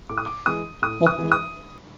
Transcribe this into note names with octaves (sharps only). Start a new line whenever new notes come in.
A2 D6
D#6
D6
E3 G#3 D#6
A2 D#6
D#6
E3 G#3
D#6